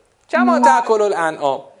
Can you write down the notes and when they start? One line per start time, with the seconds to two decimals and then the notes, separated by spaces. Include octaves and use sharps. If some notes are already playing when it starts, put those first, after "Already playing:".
0.35 B3
0.63 A#5 E6